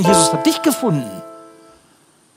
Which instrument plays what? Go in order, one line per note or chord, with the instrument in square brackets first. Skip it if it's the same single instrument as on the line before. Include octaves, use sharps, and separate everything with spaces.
[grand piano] E4 A4 C5 [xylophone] A5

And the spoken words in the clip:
Jesus hat dich gefunden.